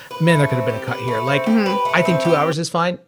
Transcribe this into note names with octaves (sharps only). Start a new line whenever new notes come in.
B4
A3
C4
G4
B4
A3
C4
G4
B4
A3
C4
G4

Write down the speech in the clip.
man, there could have been a cut here. Like, Mhm. I think two hours is fine.